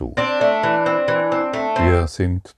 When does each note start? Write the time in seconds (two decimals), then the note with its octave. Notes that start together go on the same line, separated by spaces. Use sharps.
0.17 C4 D4 D5
0.41 A3
0.63 E3
0.86 C4
1.08 E3
1.32 C4
1.53 A3
1.76 C4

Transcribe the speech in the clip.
du. Wir sind